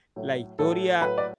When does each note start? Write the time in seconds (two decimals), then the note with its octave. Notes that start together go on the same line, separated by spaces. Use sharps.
0.16 A2 F#3
0.59 A2 F#3 A4
1.01 A2 F#3 B4
1.18 D5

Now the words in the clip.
la historia